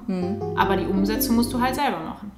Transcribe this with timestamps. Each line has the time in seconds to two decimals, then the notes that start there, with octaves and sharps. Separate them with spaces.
0.22 G2 F4 G4
0.41 E3 F#4 G#4
0.59 G1 F4 G4
0.78 G2
0.97 G1 D4 E4
1.15 G1 C4 D4
1.34 G1
1.53 E3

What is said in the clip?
Hm. Aber die Umsetzung musst du halt selber machen.